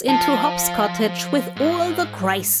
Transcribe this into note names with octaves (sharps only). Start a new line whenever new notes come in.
F3 A5
G#2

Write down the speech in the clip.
into Hop's cottage with all the grace